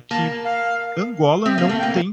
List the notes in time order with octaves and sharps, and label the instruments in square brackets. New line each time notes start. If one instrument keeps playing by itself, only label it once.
[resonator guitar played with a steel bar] A#3 [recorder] A5
[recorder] F5
[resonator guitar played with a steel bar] C4 [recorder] E5
[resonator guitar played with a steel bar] A#3 [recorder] F5
[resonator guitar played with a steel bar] A3
[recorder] G5
[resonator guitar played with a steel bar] A#3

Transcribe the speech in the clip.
que Angola não tem